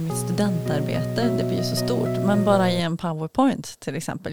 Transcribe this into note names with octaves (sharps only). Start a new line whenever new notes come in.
B2 F#3 G#4
D#5
B2 F#3 D#5
D#5
B2 F#3 E5
D#5
D#5
B2 F#3 D#5
E5
A#2 F#3 D#5
B4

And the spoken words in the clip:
mitt studentarbete, det blir ju så stort, men bara i en powerpoint till exempel.